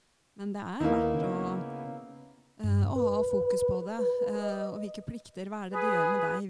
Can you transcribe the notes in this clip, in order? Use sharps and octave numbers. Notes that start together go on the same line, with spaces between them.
D#2 D#3 A#3 B3 D#4 E4
C#3 B3
G2
B4
B4
D#5
G#4 B4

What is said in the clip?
Men det er verdt å Eh, og ha fokus på det. Eh, og hvilke plikter, hva er det det gjør med deg